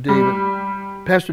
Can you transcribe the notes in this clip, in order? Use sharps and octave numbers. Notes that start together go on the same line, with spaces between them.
G3